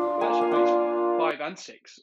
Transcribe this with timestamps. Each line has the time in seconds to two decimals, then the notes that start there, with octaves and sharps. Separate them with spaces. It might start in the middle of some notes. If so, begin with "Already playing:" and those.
Already playing: D4 F4
0.21 A#3 G#5
0.41 F5
0.52 D4 F4